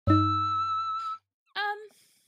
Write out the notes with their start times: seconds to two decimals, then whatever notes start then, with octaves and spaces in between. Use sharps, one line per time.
0.07 G2 D#4 E6